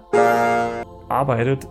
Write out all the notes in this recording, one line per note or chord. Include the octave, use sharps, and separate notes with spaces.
A#2 G#4 D5 F5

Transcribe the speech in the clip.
arbeitet.